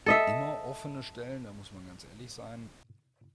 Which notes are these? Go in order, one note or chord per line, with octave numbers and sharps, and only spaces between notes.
A4 D#5 E5